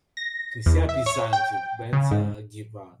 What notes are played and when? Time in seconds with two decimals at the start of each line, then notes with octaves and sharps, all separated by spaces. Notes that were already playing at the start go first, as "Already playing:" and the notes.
0.17 A#6
0.66 E2
0.89 E5
1.06 C#5
1.33 G5
1.93 C#3
2.11 G#2